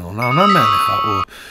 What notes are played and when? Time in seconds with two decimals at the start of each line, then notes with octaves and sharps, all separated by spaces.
0.22 C#7
0.31 D#6
0.40 E6
0.49 B6
0.59 C#6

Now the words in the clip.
någon annan människa. Och